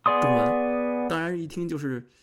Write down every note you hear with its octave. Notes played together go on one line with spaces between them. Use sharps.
B3 G#4 D5 C6 D#6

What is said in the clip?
中文。当然，一听就是